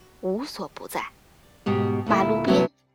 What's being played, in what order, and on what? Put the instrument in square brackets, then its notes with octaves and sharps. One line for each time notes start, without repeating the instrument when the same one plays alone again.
[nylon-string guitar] G#2 B2 G4
D2 A#2 A3 E4
C3 F#3 A3 B3 E4 F#4